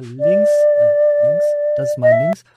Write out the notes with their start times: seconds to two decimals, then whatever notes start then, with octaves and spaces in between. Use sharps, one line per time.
0.20 D5
2.03 D#5
2.12 E5